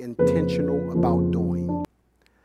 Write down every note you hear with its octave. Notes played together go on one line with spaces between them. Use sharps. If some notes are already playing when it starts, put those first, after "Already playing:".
F2 C#3 F3 A#3 B4
F2 C#3 F3 A#3
D4